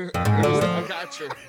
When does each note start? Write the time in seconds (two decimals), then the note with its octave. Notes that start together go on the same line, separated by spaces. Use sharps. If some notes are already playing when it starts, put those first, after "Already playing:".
0.14 F2
0.25 G#2
0.43 D3
0.61 F3